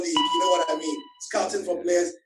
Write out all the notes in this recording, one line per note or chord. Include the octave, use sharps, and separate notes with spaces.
B5